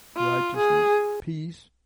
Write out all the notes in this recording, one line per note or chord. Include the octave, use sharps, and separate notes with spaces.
F4
G#4